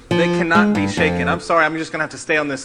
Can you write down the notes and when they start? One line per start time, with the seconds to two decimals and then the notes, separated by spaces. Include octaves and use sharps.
0.11 F3
0.55 G#3
0.75 G2
0.97 F2